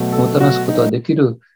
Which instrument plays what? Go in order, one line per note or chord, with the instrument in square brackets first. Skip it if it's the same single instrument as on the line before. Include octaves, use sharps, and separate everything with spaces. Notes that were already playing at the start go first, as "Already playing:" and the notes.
Already playing: [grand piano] B2 F#3 A3
A4
F#4
D#4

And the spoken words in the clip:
もたらすことができる